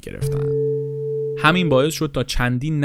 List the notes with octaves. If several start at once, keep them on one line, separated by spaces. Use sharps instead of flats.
C#3 A4